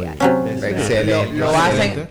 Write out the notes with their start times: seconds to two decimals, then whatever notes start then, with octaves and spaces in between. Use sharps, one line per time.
0.20 C3 F#3 C#4